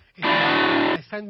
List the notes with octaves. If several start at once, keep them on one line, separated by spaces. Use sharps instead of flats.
D4 E4 F#4 D5